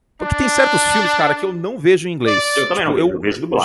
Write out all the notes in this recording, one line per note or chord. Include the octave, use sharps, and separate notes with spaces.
D4
D5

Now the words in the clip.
porque tem certos filmes, cara, que eu não vejo em inglês. Eu também tipo, não vejo, eu, eu vejo dublado.